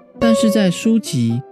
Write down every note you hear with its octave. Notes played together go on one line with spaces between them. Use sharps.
C#5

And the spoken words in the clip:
但是在书籍